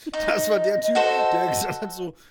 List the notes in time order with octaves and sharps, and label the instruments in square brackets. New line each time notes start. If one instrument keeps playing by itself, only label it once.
[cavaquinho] D#4 [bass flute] D#5
[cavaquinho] F#4 A4 C5